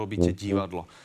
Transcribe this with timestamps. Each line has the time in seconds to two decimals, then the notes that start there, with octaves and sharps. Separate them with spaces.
0.17 F2
0.48 G2